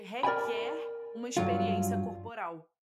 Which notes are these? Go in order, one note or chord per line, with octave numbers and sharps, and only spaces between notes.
A#4 D5 G5 G#5 B5
G2 F#3 F4